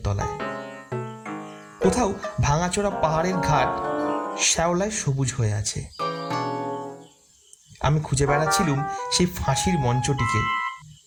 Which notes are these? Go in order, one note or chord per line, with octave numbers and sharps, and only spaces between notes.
G#4 A5
C3 G#3 C#4
B2 A3
G#2 D#3 C7
G#3 E4 A#4 B4 F#5
D#5 D6 A6
C3 G3 A#3 C4
C#4 A#5
A3 F4 F#5 G#5
D3 D4
E3 G#3 D#4
G3
C#3 E3 G5 A#5 D6
B2 D4 C#5 F#5 A5 C#6
B3 F4 F#4 A#4
G4 A#4 D5
E5 A#5
G4
B4
G#5
B5 C6 E6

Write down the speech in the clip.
তলায়। কোথাও ভাঙাচোরা পাহাড়ের ঘাট শ্যাওলায় সবুজ হয়ে আছে। আমি খুঁজে বেড়াচ্ছিলুম সেই ফাঁসির মঞ্চটিকে,